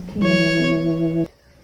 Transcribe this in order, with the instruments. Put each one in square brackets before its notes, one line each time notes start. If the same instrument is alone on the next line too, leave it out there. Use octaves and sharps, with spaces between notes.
[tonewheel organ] E3 [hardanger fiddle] C#5